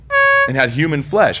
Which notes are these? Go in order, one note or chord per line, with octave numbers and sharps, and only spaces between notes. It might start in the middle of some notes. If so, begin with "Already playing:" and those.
C#5